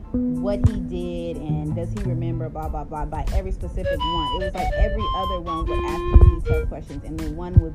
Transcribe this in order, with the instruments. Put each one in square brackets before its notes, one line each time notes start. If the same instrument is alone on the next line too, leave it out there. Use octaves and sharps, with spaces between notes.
[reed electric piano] B3
D#2
A2
B2
[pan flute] C#5
B5
D5
F#5
D5
C6
C#6
F4
A#4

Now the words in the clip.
what he did and does he remember blah blah blah by every specific one. It was like every other one would ask him detailed questions and then one would